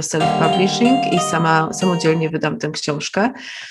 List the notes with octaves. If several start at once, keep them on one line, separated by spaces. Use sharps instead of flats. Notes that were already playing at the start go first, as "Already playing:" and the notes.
D#2 D3 G3 F5
F5
G5
F5
F5
D#5
A#4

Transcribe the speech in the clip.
self-publishing i sama samodzielnie wydam tę książkę.